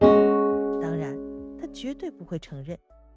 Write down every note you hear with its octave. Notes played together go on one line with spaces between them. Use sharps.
G#3 C#4 F#4